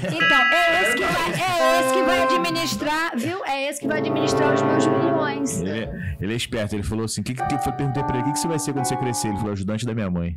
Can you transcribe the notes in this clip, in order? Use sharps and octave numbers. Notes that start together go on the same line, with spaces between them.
E6 G#6 B6 D#7 F7 F#7
C4 C5
C2 A2 C#3 G3 A3
D5 D#5 F#5 G5
D4
F#4 B4 C5 G#5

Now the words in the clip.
Então, é esse, que vai, é esse que vai administrar, viu? É esse que vai administrar os meus milhões. Ele, é- ele é esperto, ele falou assim: que, que, eu perguntei pra ele, o que, que você vai ser quando você crescer? Ele falou, ajudante da minha mãe.